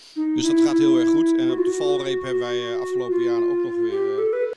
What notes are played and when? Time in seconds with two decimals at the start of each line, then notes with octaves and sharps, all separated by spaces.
0.16 D#4
0.42 E4
0.69 E4
1.50 F#4
1.58 F4
1.67 F#4
3.11 F4
3.91 G4
4.18 A4
4.33 B4